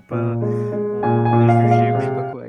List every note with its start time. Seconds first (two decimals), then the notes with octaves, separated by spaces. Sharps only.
0.11 A#2
0.42 G#3
0.72 G#3
1.03 A#2 G#5
1.25 G#5
1.33 A#2
1.49 F5
1.63 G#3
1.71 F5
1.95 C3